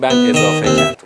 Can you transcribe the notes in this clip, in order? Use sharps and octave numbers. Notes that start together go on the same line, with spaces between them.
B3
D#3 D#5
D#2 C4
E5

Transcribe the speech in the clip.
بند اضافه کرد.